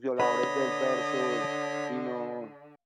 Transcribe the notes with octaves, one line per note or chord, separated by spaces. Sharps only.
D3 B4 C#5 D#5 B6